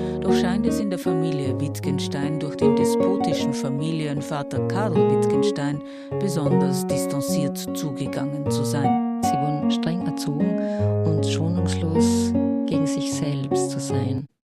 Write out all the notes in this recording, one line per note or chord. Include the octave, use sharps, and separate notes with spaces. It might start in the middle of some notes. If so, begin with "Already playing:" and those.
Already playing: D#2 F#3
A#3 F#4
C#4 D#4
C#4 F#4
G#2
F#3
C#4
A#3 G#4
A#4
C#4 C#5
F#5
C#5
A#3 D#5
C#4
C#4
A#2
G#3 G#4
C#4
C#4
C#3
C#5
F#3 A#4
C#4 C#5
F#3
C#4
C#4
A#2
A#3 F#5
C#4 F#5
A#3
C#4
G#3 D#5
G#2
C#4
F#2
A#3 A#4
C#4
C#4
C#3
C#4 F#4
G#2 G#4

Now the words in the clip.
Doch scheint es in der Familie Wittgenstein durch den despotischen Familienvater Karl Wittgenstein besonders distanziert zugegangen zu sein. Sie wurden streng erzogen und schonungslos gegen sich selbst zu sein.